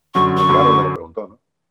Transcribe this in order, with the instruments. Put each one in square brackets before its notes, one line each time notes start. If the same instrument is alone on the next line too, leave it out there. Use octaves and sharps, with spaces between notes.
[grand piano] F#2 D3 F#3 [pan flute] C#6
[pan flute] C#6
[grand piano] F#2 D3 F#3